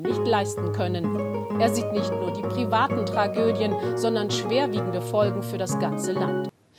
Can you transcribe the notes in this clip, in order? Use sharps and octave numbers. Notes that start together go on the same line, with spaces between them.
F#4
G#2 G#3 G#4
G#2 G#3
G#2 G#3
D#5
C#5
A#4
G#2 G#3
C#5
D#5
G#2 F#3 A#3 C#5
A#4
A#4
G#2 F#3 A#3
G#2 F#3 A#3 C#5
D#5
G#2 F#3 A#3 D#5
C#5
G#4
G#4
A#2 A#3 F#4
A#2 A#3 F#4
G#4
F#4
A#2 A#3
A#2 A#3
C#3 G#3
D#4
F#4
C#3 G#3 F#4
F#4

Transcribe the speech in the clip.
nicht leisten können. Er sieht nicht nur die privaten Tragödien, sondern schwerwiegende Folgen für das ganze Land.